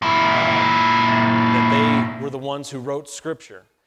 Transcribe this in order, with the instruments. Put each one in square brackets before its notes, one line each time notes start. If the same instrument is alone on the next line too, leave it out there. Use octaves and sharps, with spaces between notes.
[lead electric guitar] A#2 E4